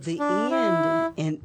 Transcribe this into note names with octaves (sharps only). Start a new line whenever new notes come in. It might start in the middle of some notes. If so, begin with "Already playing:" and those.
D4
E4